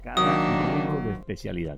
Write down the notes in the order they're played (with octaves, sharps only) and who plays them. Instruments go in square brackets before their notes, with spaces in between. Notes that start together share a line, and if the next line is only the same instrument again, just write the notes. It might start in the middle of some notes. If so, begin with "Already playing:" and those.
[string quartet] D#3 A#3 D4 [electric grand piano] F#3 [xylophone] D#6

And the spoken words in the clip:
cada rubro de especialidad.